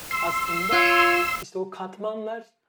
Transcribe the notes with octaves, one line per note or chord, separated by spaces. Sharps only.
C6 E6
F4 C#5